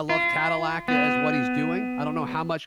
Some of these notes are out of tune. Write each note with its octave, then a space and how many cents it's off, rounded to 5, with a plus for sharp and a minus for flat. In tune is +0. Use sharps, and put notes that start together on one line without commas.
F4 -30
B3 +25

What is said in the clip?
love Cadillac as what he's doing. I don't know how much